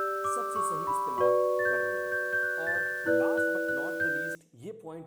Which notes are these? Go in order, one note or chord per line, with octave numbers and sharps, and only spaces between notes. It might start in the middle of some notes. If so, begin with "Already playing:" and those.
Already playing: G4 D5 E6 G6
D6
C#6
B5
F#4 B4 D5 C#6
A6
G6
G6
G6
F#6
A6
G6
E4 B4 D5 F#6
F#6
F#6
G6